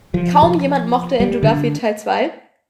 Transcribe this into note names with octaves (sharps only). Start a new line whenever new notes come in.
F3
G3
D3